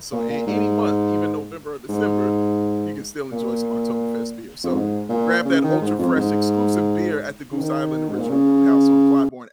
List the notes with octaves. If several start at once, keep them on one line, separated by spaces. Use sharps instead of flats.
A#2
A#2
G#2
G#2
A#2
F2
G#2
A#2
C#3
D#3
G#2
F2
G#2
C#3
D#3
G#2
A#2
C#3